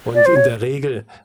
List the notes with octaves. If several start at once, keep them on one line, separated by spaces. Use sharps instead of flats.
D5
C5
C#5